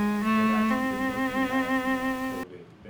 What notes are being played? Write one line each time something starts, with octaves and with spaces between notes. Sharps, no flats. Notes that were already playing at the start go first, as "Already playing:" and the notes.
Already playing: G#3
A3
C4